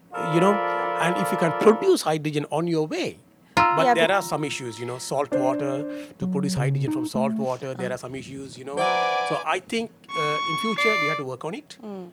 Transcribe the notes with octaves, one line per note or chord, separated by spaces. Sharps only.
F3 F4 A4 A#4 D5 B5
F4 A#5 E6
D4 C5
F#3
C#3
D#4
A3
B4 C5 D5 E5 F#5 G#5 A#5 D6
C#6
D5 C7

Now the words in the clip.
you know, and if you can produce hydrogen on your way. But Yeah, there but- are some issues, you know, salt water to produce hydrogen from salt water. There are ah. some issues, you know. Hmm. So I think uh, in future we have to work on it hmm.